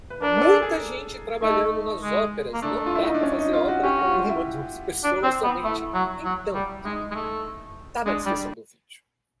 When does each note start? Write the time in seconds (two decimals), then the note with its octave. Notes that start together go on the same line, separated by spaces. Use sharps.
0.10 B4
0.22 D4 A#4
0.37 A#4
0.42 A4
0.62 G#4
1.42 A3 D#4
2.02 G#3
2.54 A#3
2.62 A3 D4
2.86 F4
2.95 E4
3.05 D#4
3.14 D4
3.23 C#4
3.38 D#4
3.53 F4
3.68 F#4
3.83 C#4 G4
3.98 F#4
4.14 F4
4.29 E4
5.04 D4
5.23 C4
5.44 B3
5.64 A3 E4
5.94 F#3
6.24 F#3
6.54 G3
6.85 G#3 D#4
7.11 G#3
7.15 A3
8.06 G#3 D4
8.26 G3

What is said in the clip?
muita gente trabalhando nas óperas. Não dá para fazer ópera com uma, duas pessoas somente. Então, tá na descrição do vídeo.